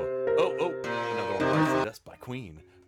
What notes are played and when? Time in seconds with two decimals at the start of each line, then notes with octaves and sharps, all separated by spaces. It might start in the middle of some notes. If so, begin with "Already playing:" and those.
Already playing: C3 C5
0.27 A#4
0.84 A#2
1.40 C3 D#4
1.53 D#3
1.59 D#4
1.65 C3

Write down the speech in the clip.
Oh, oh. Another one bites the dust by Queen.